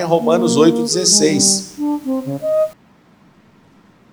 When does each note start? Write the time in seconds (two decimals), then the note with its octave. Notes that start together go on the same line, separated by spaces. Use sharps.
0.19 A#3
0.90 G#4
1.10 G#3
1.26 G3
1.78 D4
2.05 C4
2.25 C#3
2.42 D#5